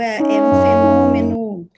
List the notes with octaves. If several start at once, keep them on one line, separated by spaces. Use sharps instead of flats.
C#4 D#4
F#2
D#4